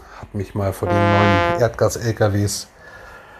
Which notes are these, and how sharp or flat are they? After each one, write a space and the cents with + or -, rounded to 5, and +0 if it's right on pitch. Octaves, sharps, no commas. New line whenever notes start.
F3 -25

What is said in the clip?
Habe mich mal vor den neuen Erdgas-LKWs